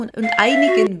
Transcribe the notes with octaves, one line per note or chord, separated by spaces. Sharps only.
F5
E5
F#4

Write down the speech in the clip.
und einigen